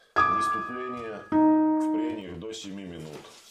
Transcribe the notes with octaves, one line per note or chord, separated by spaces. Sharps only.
D6 D#6 G#6
D#4